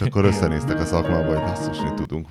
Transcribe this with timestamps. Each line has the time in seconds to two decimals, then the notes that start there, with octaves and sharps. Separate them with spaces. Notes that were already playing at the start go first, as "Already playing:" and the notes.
0.24 A#4
0.31 A#3 G#4
0.49 A#3
0.68 D#3 A#4
0.86 A#3
1.04 D#3 C#5
1.24 D#3
1.37 A#5
1.42 A#3 G#5
1.60 D#3
1.79 G#3 A#5